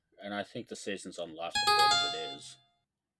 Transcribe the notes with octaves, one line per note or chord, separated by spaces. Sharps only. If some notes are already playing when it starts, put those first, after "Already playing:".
G#5
G#4
G#4
F5